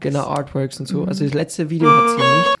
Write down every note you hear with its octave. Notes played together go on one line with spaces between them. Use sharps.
A#3 D6
C#5 C#6